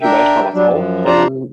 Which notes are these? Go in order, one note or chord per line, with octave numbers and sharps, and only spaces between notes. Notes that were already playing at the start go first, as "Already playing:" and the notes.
D4 A#4 E5 G5
F#3 G3 D4
F#2 F3
F3 D4 F4 C5 D5 A#5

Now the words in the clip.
Vielleicht mal was auftrennen?